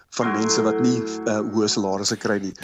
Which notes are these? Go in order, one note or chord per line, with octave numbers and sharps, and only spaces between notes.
A2 F#3 A#4 C6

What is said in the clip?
van mense wat nie uh, hoë salarisse kry nie.